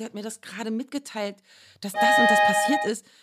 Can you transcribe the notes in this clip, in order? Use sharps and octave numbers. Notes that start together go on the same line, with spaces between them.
D#5 G#5